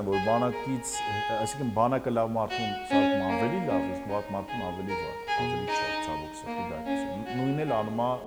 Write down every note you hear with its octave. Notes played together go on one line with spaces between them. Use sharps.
G#4
A#4
G#4
F#4
C#4
A#3
C#4
D#4
G#4
A#4
G#4
D#4
A#3
C#4
F#4
G#4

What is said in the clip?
եմ, որ բանակից, այսինքն բանակը լավ մարդուն սարքում ավելի լավ, իսկ վատ մարդուն ավելի վատ, ավելի չար, ցավոք սրտի դա այդպես է։ Նույնն էլ անում է